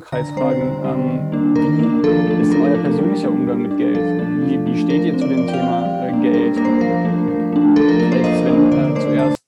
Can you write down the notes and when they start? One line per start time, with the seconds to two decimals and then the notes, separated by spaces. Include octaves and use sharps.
0.12 D3 A#5
0.37 G3 C4 C5
0.61 D3
0.84 G3 C4
1.08 D#3
1.32 A#3 D4
1.56 D#3 A#4
1.79 A#3 D4
2.04 F3 A4
2.27 A3 D4
2.51 F3 A#4
2.75 A3 D4
2.98 G3
3.23 D4
3.47 G3
3.71 D4
3.95 F3 A4
4.19 A3 D4
4.42 F3
4.66 A3 D4
4.90 F3 A#4
5.14 C4
5.21 D5
5.37 F3 D5
5.48 G5
5.54 F5
5.62 C4
5.85 G3
6.09 A#3 D4
6.33 G3 A#4
6.57 A#3 D4 A#4
6.65 C5
6.81 F3 A#4
7.05 A3 D4
7.28 F3
7.52 A3 D4
7.76 F3 A4
7.89 A#4
8.00 A#3 D4 A#4
8.12 C5
8.24 F3 D#5
8.48 A#3 D4
8.72 D3 D5
8.95 A3 D4 C5
9.19 D3 A5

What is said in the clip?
Kreis fragen, ähm, wie ist denn euer persönlicher Umgang mit Geld? Wie, wie steht ihr zu dem Thema äh, Geld? Vielleicht Sven äh, zuerst,